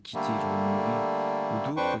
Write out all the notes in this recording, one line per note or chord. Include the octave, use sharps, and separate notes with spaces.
D3 G3 A3 A#3
F2 D4 B4 C5 G5 C#6